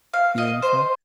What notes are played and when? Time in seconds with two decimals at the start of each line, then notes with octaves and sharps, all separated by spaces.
0.14 F5
0.38 D#5
0.62 C5